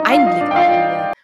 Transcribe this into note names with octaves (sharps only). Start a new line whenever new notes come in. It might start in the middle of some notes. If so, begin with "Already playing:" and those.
Already playing: G2 D#4 D#5 A#5
F4 F5
D#4 D#5
D4 D5
G5
F4 F5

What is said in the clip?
Einblick auch in Ihr